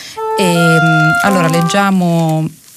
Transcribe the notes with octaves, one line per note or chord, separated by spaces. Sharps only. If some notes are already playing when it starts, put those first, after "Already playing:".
A4
F5
C4
G4